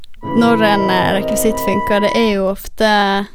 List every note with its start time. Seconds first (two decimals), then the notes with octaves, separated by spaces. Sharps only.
0.23 A2 C#3 E3 B5
0.70 C3 A#4 D#5
1.51 B5